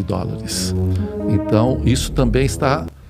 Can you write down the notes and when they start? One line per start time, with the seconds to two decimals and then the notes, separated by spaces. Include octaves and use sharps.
0.16 A2
0.50 F#2
0.99 G#3
1.20 D#4
1.67 D2
1.93 D#1
2.08 G1
2.37 E2